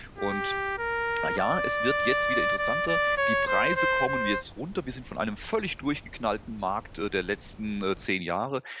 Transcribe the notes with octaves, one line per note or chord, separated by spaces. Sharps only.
G4
A#4
D5
D5
D5
C#5
C5
C5
C5